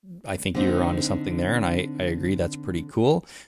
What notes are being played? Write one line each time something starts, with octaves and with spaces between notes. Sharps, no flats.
D3 C4 D#4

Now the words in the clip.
I think you're onto something there. And I, I agree that's pretty cool.